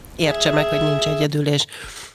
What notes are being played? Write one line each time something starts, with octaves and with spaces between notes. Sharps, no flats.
G#4 E5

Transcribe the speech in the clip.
értse meg, hogy nincs egyedül, és